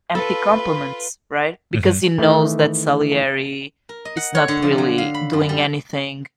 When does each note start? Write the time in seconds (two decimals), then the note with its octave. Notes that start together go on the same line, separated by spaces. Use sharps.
0.15 F4 A4 B4 B5
2.18 D#3 E3 A3
3.89 A#4
4.05 D#5
4.17 F#5
4.35 C#5
4.48 D3
4.62 F3
4.78 F#3
4.98 F5
5.14 B5
5.33 F#2
5.49 G3